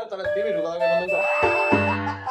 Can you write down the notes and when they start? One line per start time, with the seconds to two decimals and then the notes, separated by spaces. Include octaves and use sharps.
0.24 D5 G#6
0.79 E5 A5
1.07 D5 E7
1.43 F4 G4 A4
1.72 G2 G#3